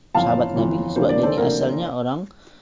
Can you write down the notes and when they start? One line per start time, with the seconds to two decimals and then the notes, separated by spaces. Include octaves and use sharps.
0.15 G1 F2 E3 F5 A5
0.56 G1 F2 E3
0.96 D2 C3 E3 A#3 D4 C5
1.09 D5
1.23 A4 C5
1.37 D2 C3 E3 A#3 D4 A#4 D5